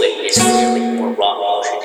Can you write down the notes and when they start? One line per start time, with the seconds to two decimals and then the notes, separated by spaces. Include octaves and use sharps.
0.36 A#3 F#4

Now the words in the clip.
it. It's feeling more raw emotion.